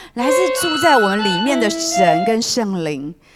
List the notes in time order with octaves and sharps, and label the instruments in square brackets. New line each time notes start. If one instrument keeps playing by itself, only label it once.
[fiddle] C5 C#5
E6 F#6
A5 F#6
E4
F5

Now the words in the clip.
来自住在我们里面的神跟圣灵。